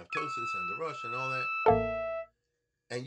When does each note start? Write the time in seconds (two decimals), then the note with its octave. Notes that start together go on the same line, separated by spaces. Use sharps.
0.13 C#6 E6 G#6 D#7
0.88 E6
1.66 A1 A#3 A4 E5